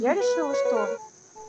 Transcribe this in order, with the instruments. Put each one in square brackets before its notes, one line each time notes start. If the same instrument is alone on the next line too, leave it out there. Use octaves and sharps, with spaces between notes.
[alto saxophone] B4
C#5
B4
A#4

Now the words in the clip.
я решила, что,